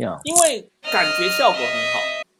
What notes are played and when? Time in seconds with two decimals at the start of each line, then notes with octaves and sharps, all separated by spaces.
0.85 D#5 F6
1.53 D#5 E5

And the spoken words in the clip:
因为感觉效果很好，